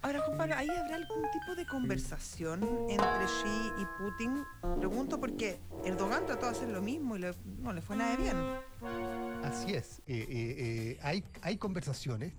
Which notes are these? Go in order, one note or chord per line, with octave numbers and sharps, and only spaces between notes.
D#5
D3
B6
F5
G6
A4
G#5
G6
F#6
C3
A#3
E3 G#3 F#4 C6 E6 G#6
F3
D2
F#2
A1
G1
D#2 D3 F#3 E4
C4
A#3 F4 C#5 F#5